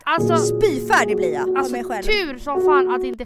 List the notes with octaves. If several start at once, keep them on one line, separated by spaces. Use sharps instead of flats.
A#2 F#3 A#3 G#4
G#4
F#4
F#4
F#4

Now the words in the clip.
Alltså, spyfärdig blir jag av alltså mig själv. tur som fan att inte